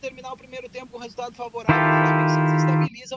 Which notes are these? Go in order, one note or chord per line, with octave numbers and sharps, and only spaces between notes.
D#3 E4 F4 G4 A4